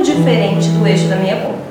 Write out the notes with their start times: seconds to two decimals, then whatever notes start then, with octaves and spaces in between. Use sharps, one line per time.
0.10 E3
0.50 E3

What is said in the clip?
diferente do eixo da meia ponta.